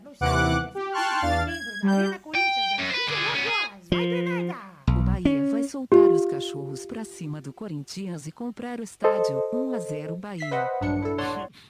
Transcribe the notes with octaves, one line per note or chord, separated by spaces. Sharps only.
D#2 C3 E3 F#5 D6 F#6
G4
G5 A5 C6 C#6 F6 F#6
E2 D4 F5 A6
G#6
G3 G6
G5
F#2
B4 C5
D3 G#4
B3 C#4
G#4
F3
B1
C#4
F4 G4
A4 C5 D#5
E5 B6 C7
B4 C5 D#5 E5 F#5
A#1 G2 F#3 D4 C#7
E4 A4
C#5 D5 F#5 A5 C6